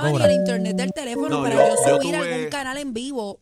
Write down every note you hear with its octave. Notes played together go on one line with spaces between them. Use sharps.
F#3 D5
C#4 A#4
A#4 B4 C#5 D#5 F5
C5 C#5 F5